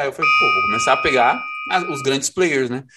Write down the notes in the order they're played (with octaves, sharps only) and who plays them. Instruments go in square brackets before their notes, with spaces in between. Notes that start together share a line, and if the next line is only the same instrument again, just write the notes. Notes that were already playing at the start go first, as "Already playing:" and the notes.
[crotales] D#6 D7 D#7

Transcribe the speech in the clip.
Aí eu falei, pô, vou começar a pegar as- os grandes players, né?